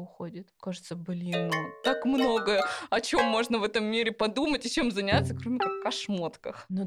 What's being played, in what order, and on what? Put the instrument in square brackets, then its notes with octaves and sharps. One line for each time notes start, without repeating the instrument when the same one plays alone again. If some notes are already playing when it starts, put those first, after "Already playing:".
[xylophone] A4 C#5 D#5 F5 D#7
C6 C#6 A6 A#6 C7 C#7
A#4 D#5 F#6 G6
A#4 D#5 G5 C6 A#6
D6 E6 F#6
F#5 D#6 F6
[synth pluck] C5 C#5 G#5 C#6 B6
[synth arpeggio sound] F#2 C3
G4 E6